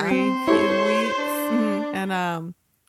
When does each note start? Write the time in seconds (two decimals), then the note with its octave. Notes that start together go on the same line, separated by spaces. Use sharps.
0.11 C4 C5
0.48 E4 G4 A4 C#5
1.18 D4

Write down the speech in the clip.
every few weeks. Mm-hmm. And um